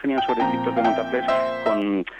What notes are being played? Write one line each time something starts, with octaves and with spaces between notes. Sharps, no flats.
G5
A5
A#2 F3 C4 G5 A#5
F5
E5 G5
C5 E5
E5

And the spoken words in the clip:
tenían sobrecitos de Montaplex con,